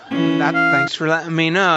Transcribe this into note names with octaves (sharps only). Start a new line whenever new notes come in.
E3 C#4
F5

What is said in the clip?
That, thanks for letting me know.